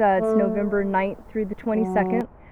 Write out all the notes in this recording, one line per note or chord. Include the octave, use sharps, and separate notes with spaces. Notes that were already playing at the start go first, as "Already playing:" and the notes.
A3
F#3